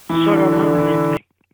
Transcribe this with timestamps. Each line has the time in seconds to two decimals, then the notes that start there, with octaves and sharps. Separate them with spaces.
0.09 E3 E4
0.31 D3 D4
0.52 D3 D4
0.75 E3 E4